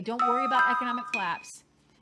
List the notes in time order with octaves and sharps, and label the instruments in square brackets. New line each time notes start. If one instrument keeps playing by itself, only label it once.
[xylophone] F#5 E6 [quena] D#6
[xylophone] B5 E6 G6
D#7